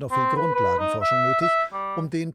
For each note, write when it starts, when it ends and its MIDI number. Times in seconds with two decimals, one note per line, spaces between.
0.11 0.34 60
0.37 0.51 71
0.55 0.76 71
0.80 0.95 63
1.02 1.39 76
1.41 1.63 76
1.73 2.00 55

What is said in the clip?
noch viel Grundlagenforschung nötig, um den